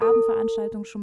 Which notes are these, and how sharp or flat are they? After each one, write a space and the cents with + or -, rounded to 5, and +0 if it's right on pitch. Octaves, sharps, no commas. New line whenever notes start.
A#4 -45